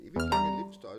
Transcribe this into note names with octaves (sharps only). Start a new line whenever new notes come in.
E2 F6
G3 A#5